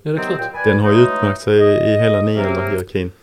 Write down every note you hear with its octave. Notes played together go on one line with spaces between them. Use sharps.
C3 D#3 F#3 B3 C4
D#2 A#2 G5
B4 D5 G#5
E3 F#3 G#3 A3 D#4
D#5
C3 F#3 A#3